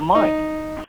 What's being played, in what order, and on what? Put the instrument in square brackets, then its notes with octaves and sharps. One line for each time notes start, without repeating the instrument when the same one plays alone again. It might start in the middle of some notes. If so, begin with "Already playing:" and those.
[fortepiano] D#4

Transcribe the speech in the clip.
mind. It's